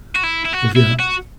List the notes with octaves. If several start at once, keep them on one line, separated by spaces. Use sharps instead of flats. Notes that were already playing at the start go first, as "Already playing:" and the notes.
F#4
E4
E4
F#4
E4
F#4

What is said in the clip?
wo wir